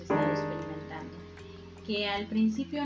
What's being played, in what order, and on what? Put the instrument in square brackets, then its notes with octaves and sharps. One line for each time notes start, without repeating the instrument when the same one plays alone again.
[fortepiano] D#3 G#3 D4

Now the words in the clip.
estado experimentando. Que al principio